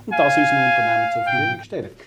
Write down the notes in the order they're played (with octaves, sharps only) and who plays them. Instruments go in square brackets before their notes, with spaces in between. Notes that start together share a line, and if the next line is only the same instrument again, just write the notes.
[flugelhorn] F5 [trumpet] G#5
[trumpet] G5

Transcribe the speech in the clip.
und das unseren Unternehmen zur Verfügung mhm. stellen.